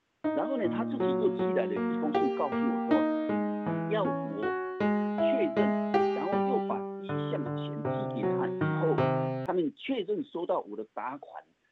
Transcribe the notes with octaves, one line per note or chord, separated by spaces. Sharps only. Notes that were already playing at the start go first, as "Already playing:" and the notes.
D#4
A#2
F#3
F#3
A#3
G4
A#3
D#4
G#3
E3
C#4
F#4
G#3
E4
G#3
G4
G3
G3
D3
D3
C3
F#3
D#3
C3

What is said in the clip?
然后呢他自己又寄来了一封信告诉我说。要我确认，然后又把第一项的钱寄给他以后，他们确认收到我的打款，